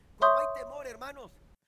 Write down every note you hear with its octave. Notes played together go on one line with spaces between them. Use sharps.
C#5 E5 C6 C#6 D#6 G6